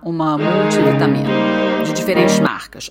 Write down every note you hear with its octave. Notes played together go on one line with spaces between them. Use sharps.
D#3 G#3 D#4 G#4
C#3
G3 A#3 D#4 G4 C5
D#3 G3 A#3 C#4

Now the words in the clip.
uma multivitamina de diferentes marcas,